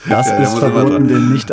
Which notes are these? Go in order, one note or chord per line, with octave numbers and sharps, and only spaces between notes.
G5
C#5
G#4
D4
E6
A3